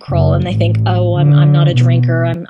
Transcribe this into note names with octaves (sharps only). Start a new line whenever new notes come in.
F#1
A1
D3
B2